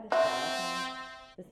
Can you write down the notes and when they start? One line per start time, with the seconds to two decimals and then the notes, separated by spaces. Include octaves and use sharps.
0.12 C4 F#4 E5 C6